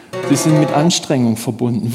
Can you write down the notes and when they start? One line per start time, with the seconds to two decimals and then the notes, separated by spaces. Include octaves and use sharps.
0.13 F#3
0.23 F3
0.33 E3
0.49 F3
0.56 E3
0.69 F#3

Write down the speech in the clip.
sie sind mit Anstrengung verbunden.